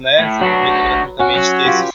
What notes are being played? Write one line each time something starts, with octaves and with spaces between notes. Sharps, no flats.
A2
F#3 D4 F#4 B4
C#4 F#4 F#5
F#3
F4 G4 B4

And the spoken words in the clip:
né? Você publica gratuitamente textos